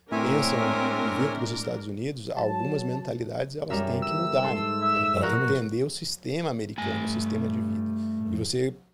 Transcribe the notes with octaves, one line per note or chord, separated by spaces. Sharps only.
A2 G#3 C4 D4 A#4 C#5 E5 G#5
F#3 A5
E1 F#2 G3 A#4 E5
G1 E6
G#2 A4 C6
E5
F3 F#4 A#4
G2 A3 G#5